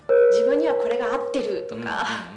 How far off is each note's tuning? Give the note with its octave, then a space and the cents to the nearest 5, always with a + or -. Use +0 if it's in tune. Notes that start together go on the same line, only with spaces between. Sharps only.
A#4 +40 C#5 -40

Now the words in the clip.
自分にはこれが合ってるとか、